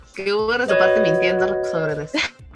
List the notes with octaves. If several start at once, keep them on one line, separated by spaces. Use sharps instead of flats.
F#4 B4 C#5 D#5